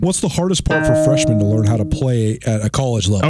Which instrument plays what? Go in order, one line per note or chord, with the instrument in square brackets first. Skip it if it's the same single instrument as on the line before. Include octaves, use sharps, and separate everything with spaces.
[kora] D#3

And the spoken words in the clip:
What's the hardest part for freshmen to learn how to play at a college level?